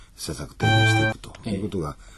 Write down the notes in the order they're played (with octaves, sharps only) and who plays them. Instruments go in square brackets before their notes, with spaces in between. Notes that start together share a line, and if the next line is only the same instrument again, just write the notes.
[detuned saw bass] A2 [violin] G5